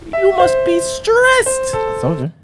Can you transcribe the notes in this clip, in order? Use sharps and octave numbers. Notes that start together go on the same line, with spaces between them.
E5
C5
C5
A4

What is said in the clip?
you must be stressed. I told you.